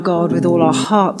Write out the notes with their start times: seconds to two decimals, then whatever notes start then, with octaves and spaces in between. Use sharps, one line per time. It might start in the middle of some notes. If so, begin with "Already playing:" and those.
0.15 G#3
0.31 C3
0.47 G#3
0.62 C3